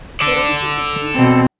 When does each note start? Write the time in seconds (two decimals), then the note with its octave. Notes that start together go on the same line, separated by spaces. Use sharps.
0.21 A4 D5
1.15 B2 C4